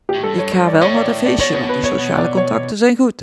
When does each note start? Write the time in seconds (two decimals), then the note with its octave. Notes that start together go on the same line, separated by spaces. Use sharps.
0.09 G4
0.14 A2
0.23 G2 A4
0.38 C#5
0.52 C#5
0.67 D5
0.81 A2 C#5
0.97 D5
1.25 D5
1.40 B2 C#5
1.55 C#5
1.69 B4
1.84 C#5
1.98 B2
2.18 D5
2.37 C#5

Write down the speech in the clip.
ik ga wel naar de feestje, want die sociale contacten zijn goed.